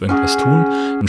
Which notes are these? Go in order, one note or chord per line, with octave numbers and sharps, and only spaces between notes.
C#4 F#4 G#4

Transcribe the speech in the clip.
irgendwas tun. Im